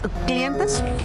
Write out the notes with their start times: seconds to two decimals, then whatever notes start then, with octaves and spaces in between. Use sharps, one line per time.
0.15 F3
0.38 D#5
0.54 C#3
0.73 B3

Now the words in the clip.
clientes